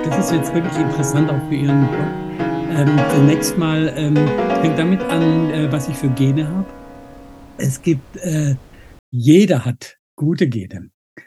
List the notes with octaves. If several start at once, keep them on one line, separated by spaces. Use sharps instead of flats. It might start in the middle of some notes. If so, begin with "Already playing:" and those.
Already playing: B3 D#4
A#3 C#4
C#3 E3
C#3
D#3
C#3 E3
D#3
C#3
D#3
C#3
D#3
D#3 F#3
C#3 E3
C#3
D#3
A#3 C#4
G#3 B3
G#3 B3
G#3 B3
F#3 A#3
A#3 C#4
B3
C#4
B3 D#4